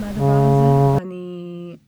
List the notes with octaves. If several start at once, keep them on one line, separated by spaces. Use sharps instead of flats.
C#3